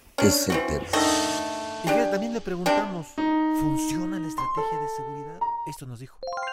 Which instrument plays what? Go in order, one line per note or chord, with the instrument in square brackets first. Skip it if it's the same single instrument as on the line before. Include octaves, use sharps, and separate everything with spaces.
[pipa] C#4 D4
E3 C4 F#4
D3 D#3 A3 D#5
D4 G4 G#4
C3 C4 D4
[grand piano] D#4
C6
A4
A#5